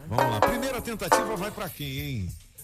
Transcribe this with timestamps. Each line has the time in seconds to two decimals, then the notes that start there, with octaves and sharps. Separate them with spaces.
0.18 C#3 D#4
0.42 G#3 C#4 E4
1.12 F3 A3 D4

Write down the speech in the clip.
Vamos lá, primeira tentativa vai para quem, hein?